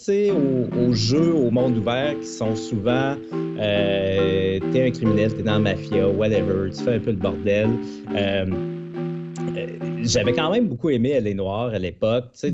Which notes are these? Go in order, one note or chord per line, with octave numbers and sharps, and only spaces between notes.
E3 G3 C4 F4
E3 G3 C4 F4
E3 G3 C4 F4
B3 E4 A4
B3 E4 A4
B3 E4 A4
B3 E4 A4
E3 B3 E4 G4
E3 B3 E4 G4
E3 B3 E4 G4
E3 B3 E4 G4
D3 A3 E4 A4 C5
D3 A3 E4 A4 C5
D3 A3 E4 A4 C5
D3 A3 E4 A4 C5
A3 D4 G4
A3 D4 G4
A3 D4 G4
A3 D4 G4
E3 B3 F4
E3 B3 F4
E3 B3 F4
E3 B3 F4
C4 F4 B4